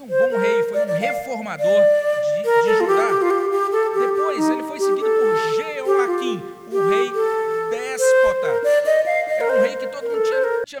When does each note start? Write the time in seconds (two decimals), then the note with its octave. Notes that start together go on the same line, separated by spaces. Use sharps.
0.10 C5
0.31 A#4
0.74 D5
0.87 D5
1.01 F5
1.59 D5
2.45 A#4
2.66 A4
2.80 F4
2.87 G4
3.09 G4
3.22 F4
3.30 G4
3.51 G4
3.72 A4
3.94 G4
4.15 G4
4.36 D#4
4.79 G4
5.01 A4
5.86 G4
6.07 F4
6.72 G4
7.15 A4
7.99 C5
8.43 A#4
8.64 D5
8.86 D#5
9.06 F5
9.28 D#5
9.40 A#4
9.49 C5
10.02 A#4
10.14 A4
10.32 C5
10.44 A#4